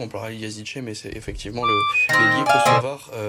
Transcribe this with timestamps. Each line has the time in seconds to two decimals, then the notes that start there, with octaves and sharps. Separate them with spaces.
1.63 D6
1.93 D#7
2.09 D#3 C4 A#6
2.46 D5 F5 G#5
2.65 B2 D3 C4